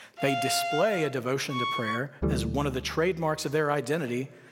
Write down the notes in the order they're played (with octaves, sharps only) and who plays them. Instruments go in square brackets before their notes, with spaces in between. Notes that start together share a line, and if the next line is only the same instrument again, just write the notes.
[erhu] F5
C#6
[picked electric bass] D2 E3 G3 A3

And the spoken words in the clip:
they display a devotion to prayer as one of the trademarks of their identity